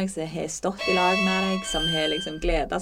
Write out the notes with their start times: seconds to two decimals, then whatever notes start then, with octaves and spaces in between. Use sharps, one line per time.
0.78 E5 C#6
1.65 G6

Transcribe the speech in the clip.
deg, som har stått i lag med deg, som har liksom gleda